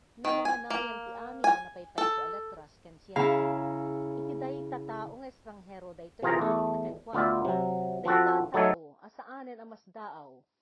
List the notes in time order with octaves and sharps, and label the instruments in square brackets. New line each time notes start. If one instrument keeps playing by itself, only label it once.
[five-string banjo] D#3
G#5
A#3
G#5
A4
[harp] C#3 E4 F5 A#5
[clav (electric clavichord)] C3 E3 F4 G#4 A#4 A#5
E2 A3
D2 B3 F4 D5 E5
C3 F#3
F3 C4 F#4 A4
F#3 A3 D#4 A4 C#5